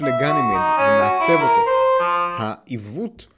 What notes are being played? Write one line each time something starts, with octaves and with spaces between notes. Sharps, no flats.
E5
F#4
D#4
C#4
F#4
E4
A#4
C5
F3